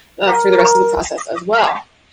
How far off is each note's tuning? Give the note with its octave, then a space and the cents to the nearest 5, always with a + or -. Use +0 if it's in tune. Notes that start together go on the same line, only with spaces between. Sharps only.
A#4 +10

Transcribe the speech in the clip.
uh, through the rest of the process as well.